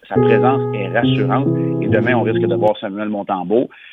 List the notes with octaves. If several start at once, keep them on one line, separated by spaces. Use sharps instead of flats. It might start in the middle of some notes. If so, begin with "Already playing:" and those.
B2 G#4
C3
E3
A#2
F3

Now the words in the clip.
Sa présence est rassurante. Et demain, on risque de voir Samuel Montembeau.